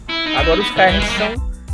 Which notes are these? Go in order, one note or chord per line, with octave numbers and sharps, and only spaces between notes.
E4
D#4
E4
D#4
B3
E3
E3
G#3
A#3
G3